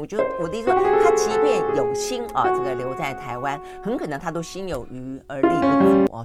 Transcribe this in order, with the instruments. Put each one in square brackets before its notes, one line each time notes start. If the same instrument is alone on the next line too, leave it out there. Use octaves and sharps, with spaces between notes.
[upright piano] C5
F#4
G4
G#4
A4
A4
G#4
F#4
F4
C#4
G3